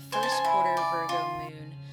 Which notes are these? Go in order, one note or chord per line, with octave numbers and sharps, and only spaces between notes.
C5 G#5
A5
G#5
E4
D5
F4